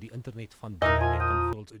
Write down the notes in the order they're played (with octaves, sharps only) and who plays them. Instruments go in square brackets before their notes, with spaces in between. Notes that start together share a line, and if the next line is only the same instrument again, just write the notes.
[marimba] E2 A#2 [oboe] D#4 [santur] A#4 E5 [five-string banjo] D#5
[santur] F3 [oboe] G#5
[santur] G5 [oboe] D#6